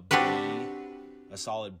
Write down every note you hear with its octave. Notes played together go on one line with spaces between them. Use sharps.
C4 D4 F#4 G4 B4